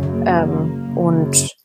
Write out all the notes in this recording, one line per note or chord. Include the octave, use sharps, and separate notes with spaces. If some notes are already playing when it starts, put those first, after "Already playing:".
Already playing: F#2 C#3
A#3
F#2 C#3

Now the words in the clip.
ähm, und